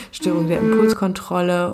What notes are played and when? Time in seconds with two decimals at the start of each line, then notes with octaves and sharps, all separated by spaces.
0.21 D#4
0.53 A3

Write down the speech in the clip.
Störung der Impulskontrolle